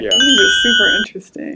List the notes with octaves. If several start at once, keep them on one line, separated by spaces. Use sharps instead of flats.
F#7
G6
G7
F#6